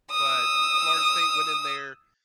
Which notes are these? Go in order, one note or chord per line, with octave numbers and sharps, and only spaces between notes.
D#6 E6